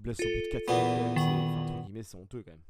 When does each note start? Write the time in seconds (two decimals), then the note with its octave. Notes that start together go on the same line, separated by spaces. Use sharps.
0.19 F4 A4
0.68 E2 A#2 B3
1.16 D#3 F#5 F#7